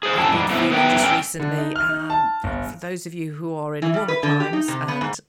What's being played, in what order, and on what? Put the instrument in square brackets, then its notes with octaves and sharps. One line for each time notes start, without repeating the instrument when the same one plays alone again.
[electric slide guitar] G#4 C5
G#2 C4 C#4 E4 A4 A5
G#2 G3
B3 E4 A4 C5 D#5 E5
B3 D#4 B4 E5 G5
G2 A3 C#4 A4 A#4 G5
[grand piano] D3
D#4
F6
D#4
A5
G1
[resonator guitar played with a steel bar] E3
G3
B4
D3
G4
D#4
C3
B3
G#2